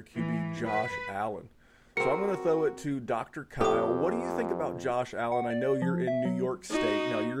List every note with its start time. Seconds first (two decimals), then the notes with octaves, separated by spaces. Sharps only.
0.15 E3
0.68 B4
1.97 C4 F#4 A#4 C#7
3.61 F2 G4 A4 D#6
5.32 F#5
5.50 D5
5.82 F3
6.07 E5
6.25 F#3
6.70 D#4 F#4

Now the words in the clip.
QB Josh Allen. So I'm going to throw it to Dr. Kyle. What do you think about Josh Allen? I know you're in New York State. Now you're